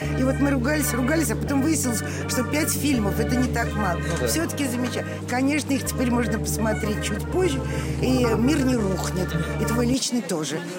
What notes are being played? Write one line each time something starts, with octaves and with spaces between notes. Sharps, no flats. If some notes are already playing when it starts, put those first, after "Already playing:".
D2 D3 D#5 G5
D5 F#5
F#2 D3 D#5 G5
D5 F#5
A#4 D5
D#2 D3 D5 F#5
D5
C5 D#5
G2 D#3
D5
D#2 D3 C5 D#5
D#5
F#5
C5 D#5
A#4
D2 C3 D#3 A4 C5
G4
G4 A#4
A4
G4 A#4
A4 C5
D2 D3 A#4 D5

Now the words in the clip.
И вот мы ругались, ругались, а потом выяснилось, что пять фильмов это не так мало. Ну, да. Все-таки замечательно. Конечно, их теперь можно посмотреть чуть позже, и мир не рухнет. И твой личный тоже